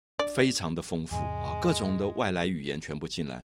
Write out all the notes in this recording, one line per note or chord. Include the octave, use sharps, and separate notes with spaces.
D4 D5
E2 G#2 C3 G#3 G#5